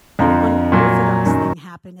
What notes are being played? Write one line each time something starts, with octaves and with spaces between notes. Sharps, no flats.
F2 D3 F3 A#5
A#2 F#3
F#2 D#3 F#3